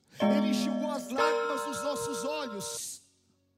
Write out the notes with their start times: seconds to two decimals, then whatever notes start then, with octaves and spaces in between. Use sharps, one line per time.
0.19 G#3 B3 D5 D#5 G7
1.18 A#4 D5 A#5 C6 E6 F6